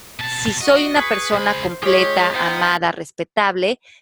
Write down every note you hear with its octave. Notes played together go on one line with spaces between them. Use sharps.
B2 A5
F#4 D#5
G#4 B4 G#5 C#6
C#2 C5 B5
G#3 F4 G4 G#4 C#5
B3 D#4 F4 C5 G5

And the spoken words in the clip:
si soy una persona completa, amada, respetable,